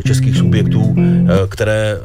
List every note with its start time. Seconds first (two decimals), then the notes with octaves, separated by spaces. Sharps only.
0.05 C3
0.36 F3
0.67 C3
0.97 F3